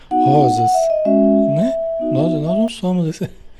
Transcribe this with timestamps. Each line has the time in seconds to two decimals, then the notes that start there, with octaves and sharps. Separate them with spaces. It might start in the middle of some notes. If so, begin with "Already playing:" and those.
0.11 B3 D#4 F#4 F#5
0.58 F#5
0.74 E5
0.90 D#5
1.05 G#3 C#4 F#4 E5
1.99 B3 D#4 F#4
2.46 E5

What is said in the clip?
rosas, né? Nós, nós não somos